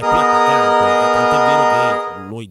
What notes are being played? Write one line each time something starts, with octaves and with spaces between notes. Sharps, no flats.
B3 G#4 A#4 D#5 A#5 D#6